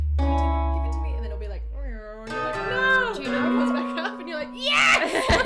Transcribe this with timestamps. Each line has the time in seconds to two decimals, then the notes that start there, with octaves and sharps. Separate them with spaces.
0.19 C#4 E4
0.84 A#4
2.27 D#4 A4
2.53 F3 G3 E5
3.25 B3 A#4 C5 C#5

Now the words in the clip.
give it to me, give it to me, and then it'll be like, and you're like, no. Do you and then know it comes back up, and you're like, yes.